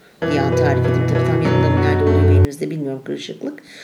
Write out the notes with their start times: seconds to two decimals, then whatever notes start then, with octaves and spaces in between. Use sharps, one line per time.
0.22 F#2 B2 E3
0.52 B4
0.84 E3
1.15 E3
1.45 F#2 B2 F#3
1.77 F#4
2.07 F#2 A3